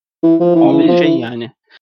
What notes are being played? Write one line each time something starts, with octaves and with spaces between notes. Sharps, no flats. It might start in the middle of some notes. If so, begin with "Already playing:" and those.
E3
F3
E3
E3
F3
E3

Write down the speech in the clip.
bu Abi şey yani